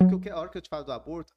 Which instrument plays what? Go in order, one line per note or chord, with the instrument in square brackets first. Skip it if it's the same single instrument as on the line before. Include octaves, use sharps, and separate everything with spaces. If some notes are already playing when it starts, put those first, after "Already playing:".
[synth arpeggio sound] F#3